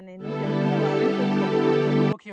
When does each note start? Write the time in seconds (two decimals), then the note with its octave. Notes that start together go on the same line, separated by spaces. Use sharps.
0.17 D3 G3 B3 E4 A4
0.48 G4
0.80 A4
1.42 G4
1.74 A4